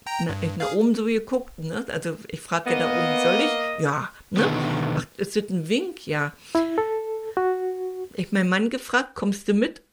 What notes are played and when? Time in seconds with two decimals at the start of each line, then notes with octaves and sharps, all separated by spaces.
0.06 G5 A#5
0.29 G2
0.60 G#4 F5
2.66 A#3 B3 D#5
4.37 B2 D3 D#3 B3
6.55 E4
6.78 A4
7.37 F#4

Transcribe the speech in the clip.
Na, ich nach oben so geguckt, ne? Also ich frage ja da oben, soll ich? Ja, ne? Ach, ist das ein Wink? Ja. Ich meinen Mann gefragt, kommst du mit?